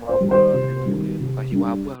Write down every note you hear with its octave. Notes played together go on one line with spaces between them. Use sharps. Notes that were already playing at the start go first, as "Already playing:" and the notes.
C5
D#3 G3
C5
C3
D#3 G3
C3
G3 D4